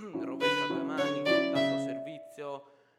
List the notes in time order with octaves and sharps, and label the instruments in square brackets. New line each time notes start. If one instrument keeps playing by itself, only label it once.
[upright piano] F#3 C#4 E4
[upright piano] D3 [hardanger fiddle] B4
[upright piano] F#3 C#4 E4
[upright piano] D3 [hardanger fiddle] C#5
[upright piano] F#3 C#4 E4 [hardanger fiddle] D5
[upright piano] C#3 [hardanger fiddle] E5